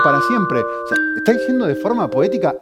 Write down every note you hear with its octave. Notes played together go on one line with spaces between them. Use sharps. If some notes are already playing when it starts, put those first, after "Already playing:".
Already playing: F4 A#4 D5 C6 D6 F#6
F4
A#4 D5
D#4 G6
G4 C5
D#4
G4 C5